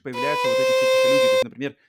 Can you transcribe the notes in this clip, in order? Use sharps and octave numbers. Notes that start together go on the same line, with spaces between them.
B4
C5